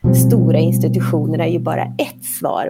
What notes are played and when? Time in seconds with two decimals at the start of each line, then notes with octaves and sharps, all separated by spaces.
0.04 B2 F3 G3 C4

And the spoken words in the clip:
stora institutionerna är ju bara ett svar,